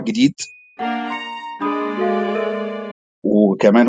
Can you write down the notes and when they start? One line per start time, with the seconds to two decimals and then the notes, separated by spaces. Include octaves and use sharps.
0.40 D#7
0.79 A#3 D4 A#4 F#5
1.10 A#5 C6 C#7
1.61 G#3 A#3 D4 D5 B5 D#6
1.97 F#4 A4 F5
2.35 A4 A#4 E5